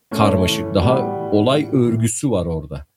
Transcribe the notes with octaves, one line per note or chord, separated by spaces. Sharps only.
A2 A3 C#4
E3
A2 G3 B3
E3
A2
E3